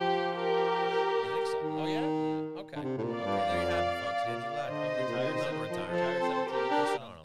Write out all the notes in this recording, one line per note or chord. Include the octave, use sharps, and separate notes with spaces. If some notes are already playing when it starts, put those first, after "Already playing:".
Already playing: F3 G4
G4 A#4
D#3
D3
C3
A2
A#2
D5 F5
G2
F2
A#2
D3 C5 D#5
C3
A#2
C3
D#3
D#3
F3
F3 A4 C5
C4
G4 A#4
D4